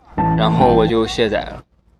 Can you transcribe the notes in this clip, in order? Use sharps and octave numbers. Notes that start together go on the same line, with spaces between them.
A1 A5
A1 G5